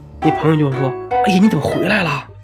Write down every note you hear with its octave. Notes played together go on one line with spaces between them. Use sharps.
E4 F#4 G4
A#4
E4 F#4 C#5
B4 F#5 A#5
A4
D#5 E5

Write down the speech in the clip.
那朋友就说：“哎呀，你怎么回来了？